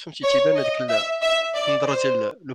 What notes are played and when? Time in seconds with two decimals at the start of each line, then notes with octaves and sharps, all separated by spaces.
0.24 C#5
0.56 D#5
0.89 E5
1.22 E5
1.54 D5
1.87 C5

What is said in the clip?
فهمتي؟ تيبان هذيك ديك النظرة ديال le